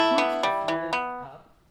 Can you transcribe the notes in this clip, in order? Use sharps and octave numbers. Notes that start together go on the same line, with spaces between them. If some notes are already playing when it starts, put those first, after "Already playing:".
Already playing: A3 E4
B3
G3
E3
B3